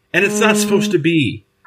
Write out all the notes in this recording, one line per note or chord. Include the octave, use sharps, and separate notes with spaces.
G#3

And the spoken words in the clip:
And it's not supposed to be.